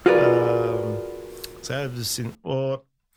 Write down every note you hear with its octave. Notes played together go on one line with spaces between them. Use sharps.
F4 F#4 G#4 A#4 B4 D5